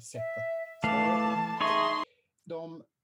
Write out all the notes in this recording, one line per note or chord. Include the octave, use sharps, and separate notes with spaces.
E5
E3 A3 F5 A5 D6
D#4 G#4 E5 C6 C#6